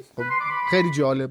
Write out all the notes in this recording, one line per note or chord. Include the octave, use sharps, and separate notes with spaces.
B4
C6
D6
B5